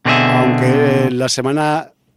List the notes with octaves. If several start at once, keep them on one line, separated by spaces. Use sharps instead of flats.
B2 D3 C4 F4 G#4 E5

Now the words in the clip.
aunque la semana